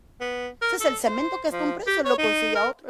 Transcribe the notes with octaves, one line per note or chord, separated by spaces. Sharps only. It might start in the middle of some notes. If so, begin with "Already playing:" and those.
B3
A#4
A4
C5
F3
G4
C#5
D#4
A#4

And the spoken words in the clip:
Ese es el cemento que está un precio, lo consigue a otro.